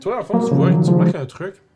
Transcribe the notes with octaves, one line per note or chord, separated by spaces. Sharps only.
F#3 A#3
C#3 F3
D#3 F#3
F3 G#3